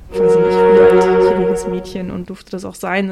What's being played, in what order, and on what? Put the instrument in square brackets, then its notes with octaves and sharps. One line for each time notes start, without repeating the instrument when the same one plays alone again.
[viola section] F#3 A#4